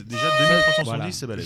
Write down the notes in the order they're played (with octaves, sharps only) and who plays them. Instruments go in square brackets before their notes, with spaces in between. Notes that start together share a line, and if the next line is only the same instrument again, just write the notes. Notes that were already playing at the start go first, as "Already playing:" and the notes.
[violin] D#5